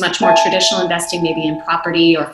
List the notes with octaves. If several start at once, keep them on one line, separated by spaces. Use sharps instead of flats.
E5 G#5 A5